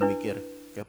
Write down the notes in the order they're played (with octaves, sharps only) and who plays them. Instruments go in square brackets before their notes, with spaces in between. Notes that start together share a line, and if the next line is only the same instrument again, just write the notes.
[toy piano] D4 E4 B4